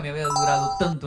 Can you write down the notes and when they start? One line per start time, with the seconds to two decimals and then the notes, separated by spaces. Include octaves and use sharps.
0.25 E6
0.30 B5
0.36 G5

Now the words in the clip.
me había durado tanto